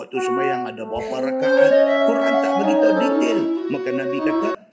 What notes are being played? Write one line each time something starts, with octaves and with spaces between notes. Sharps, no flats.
F#4
A3
C4
C#4 C5
C#5
D#5
E5
E5
F#5
G#5
D#4 C#5
C5
C#4 A4
D#4
E4
F#4
C#5
D#4
E4
F#4